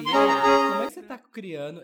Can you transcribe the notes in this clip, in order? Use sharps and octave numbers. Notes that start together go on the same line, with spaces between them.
C6
C#4 G#4 A#5
A#5
C#4 G#4 A#5